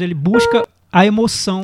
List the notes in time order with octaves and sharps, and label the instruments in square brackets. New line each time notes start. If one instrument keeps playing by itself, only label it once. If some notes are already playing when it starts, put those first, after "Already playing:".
[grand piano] A#4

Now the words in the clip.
Ele busca a emoção.